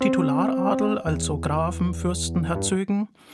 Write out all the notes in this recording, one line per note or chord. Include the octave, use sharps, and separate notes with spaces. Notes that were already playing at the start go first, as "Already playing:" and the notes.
C4
E2
G2